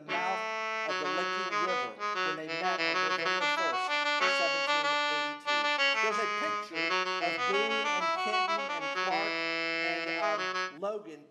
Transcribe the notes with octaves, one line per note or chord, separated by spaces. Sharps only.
D3 F#3 A3
F#3
F#3
G#3
B3
G#3
F#3
E3
F#3
E3
F#3
F#3
E3
F#3
D4
E4
F#4
D4
D4
F#3 A3 C#4
D4
D4
D4
D4
C#4
A3
G#3
E3
F#3
F#3
E3
B3
C#4
C#4
D4
E4
F#4
F#4
E4
C#4
D4
C#4
F#3
E3
E3
G#3
F#3
F#3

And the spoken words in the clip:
mouth of the Licking River when they met on November 1st, 1782. There's a picture of Boone and Kenton and Clark and um, Logan